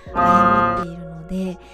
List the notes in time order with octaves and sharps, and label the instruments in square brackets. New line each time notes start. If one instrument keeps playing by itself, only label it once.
[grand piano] D1 A#3 [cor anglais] F3 [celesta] A5 D#6